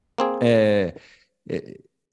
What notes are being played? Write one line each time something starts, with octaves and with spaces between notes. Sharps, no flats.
A#3 C4 G#4